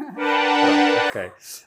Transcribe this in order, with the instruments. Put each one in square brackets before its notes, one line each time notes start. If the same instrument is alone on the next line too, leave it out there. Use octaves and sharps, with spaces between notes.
[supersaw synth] D4 A#4 B4 F#5 G5 A5